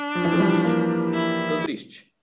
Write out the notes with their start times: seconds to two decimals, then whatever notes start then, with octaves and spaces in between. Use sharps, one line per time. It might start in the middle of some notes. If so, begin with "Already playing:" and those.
Already playing: D4
0.15 F3
0.25 E3
0.32 F3
0.40 G3
0.64 A#3
1.14 E4